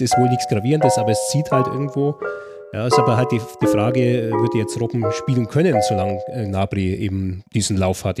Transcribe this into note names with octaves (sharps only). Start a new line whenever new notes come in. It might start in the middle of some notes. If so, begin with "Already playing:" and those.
B4 D5 F#5
C5 D#5 F#5 A#5
G4 B4 D#5 G#5 C#6
G#4 B4 D5
F#4 A4 D5 F#5 B5
D#4 G#4 C5
D4 F4 G#4
F#4 A#4 D#5 G5
C5 D#5 F#5